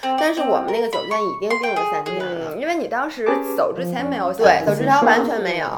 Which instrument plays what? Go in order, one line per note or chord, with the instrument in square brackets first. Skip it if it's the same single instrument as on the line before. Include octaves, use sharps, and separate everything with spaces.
[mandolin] C4
D5
C4
A#4
B5
C#6
C6
G5
G#4
G#4
B4
[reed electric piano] C#4 G4 G#4 B4 A5 D6
F3
F2 C#4
F#2 G#5 G#6
D3 G#3 A#3
A#3 B3 D#4 G#4